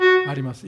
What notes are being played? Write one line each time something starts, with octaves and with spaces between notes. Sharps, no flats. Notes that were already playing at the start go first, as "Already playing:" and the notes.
F#4